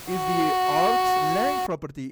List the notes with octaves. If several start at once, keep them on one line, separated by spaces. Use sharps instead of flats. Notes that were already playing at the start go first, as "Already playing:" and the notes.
F#4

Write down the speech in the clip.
if the args length property